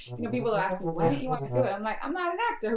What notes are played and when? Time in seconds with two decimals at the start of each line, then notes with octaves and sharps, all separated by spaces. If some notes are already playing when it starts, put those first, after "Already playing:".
0.09 B2
0.18 G#2
0.29 B2
0.38 C#3
0.53 E3
0.68 F#3
0.84 E3
0.98 E3
1.28 D#3
1.38 C#3
1.48 B2